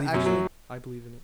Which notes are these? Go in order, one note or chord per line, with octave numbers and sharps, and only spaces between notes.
F#2 F#3
F#3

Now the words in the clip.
in you. Actually, I believe in it.